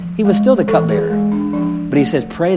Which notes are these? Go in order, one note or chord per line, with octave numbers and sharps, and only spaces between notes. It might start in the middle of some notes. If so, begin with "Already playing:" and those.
Already playing: F3
G#3
E3 A4
G#4
G#3
D4
F3 D4
A3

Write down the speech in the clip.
He was still the cupbearer. But he says, Pray